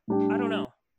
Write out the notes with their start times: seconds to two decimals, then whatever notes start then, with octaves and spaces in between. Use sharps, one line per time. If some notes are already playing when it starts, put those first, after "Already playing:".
0.08 A2 G3 D4 G4